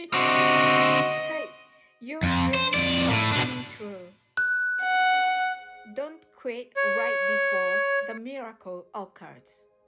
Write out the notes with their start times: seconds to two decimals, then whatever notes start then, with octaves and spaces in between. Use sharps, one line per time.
0.14 D3 C4 F#4 D#5
2.23 F2
2.54 C5
2.74 F2 D5
3.10 A2
3.32 B2 D4
4.37 F#6
4.82 F#5
6.76 C#5